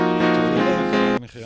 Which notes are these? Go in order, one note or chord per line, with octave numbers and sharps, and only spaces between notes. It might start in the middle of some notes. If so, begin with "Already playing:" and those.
Already playing: F3 A#3 D#4 F#4
F3 A#3 D#4 F#4
G#3 C4 F4
G#3 C4 F4